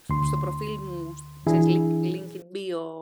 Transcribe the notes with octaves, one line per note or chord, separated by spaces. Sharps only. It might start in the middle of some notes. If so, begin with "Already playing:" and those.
D2 C6
E3 D4 E4 G#4